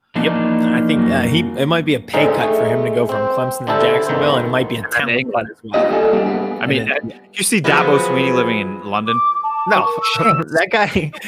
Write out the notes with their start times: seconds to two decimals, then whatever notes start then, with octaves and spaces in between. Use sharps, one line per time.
0.15 E3 F3 A#3 D4 D#4
0.96 F#2 A#3
2.14 A2 D3 G#3 C4 D#4
2.38 G#3 A3
3.09 C4 C5
3.67 D3 C4 D4 E4 G4 A4
4.07 G#1 E2 D#3 B3 A4 C5
5.74 A#3 D4 F4 G4 D#5
5.91 G2 G3 A4 G#5
6.13 G3 A#3 B3 D4 G4 G#4
6.26 B3
7.64 F3 F#3 G#3 B3
9.06 D6
9.43 A5
9.70 C#6
9.84 A#4
10.01 E6